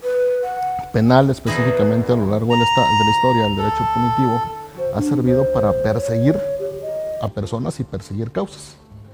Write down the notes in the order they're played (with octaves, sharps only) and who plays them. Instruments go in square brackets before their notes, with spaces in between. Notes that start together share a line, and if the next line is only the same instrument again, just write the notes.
[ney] B4
F#5
[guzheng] E2 A#2 E3 D#5 B5
[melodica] A#5
A4
[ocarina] C5
D4
C5
C#5
G4
D#5